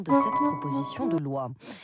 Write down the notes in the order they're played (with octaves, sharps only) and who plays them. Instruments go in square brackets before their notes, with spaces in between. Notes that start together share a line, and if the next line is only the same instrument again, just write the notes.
[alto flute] C#4 [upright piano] B5
[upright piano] C#6
B5
[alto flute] D4
C#4
E4